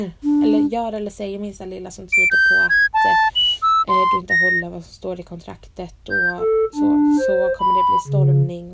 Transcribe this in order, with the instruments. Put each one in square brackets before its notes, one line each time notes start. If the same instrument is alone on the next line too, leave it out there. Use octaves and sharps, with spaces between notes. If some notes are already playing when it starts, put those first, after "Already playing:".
[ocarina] D4
[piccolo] D7
G6
G#6
A5
F#7
E6
C6
A#6
[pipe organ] G6
A4
D4
C5
B5
C#3